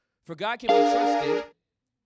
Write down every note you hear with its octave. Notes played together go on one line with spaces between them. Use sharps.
D4 G#4 A#4 F5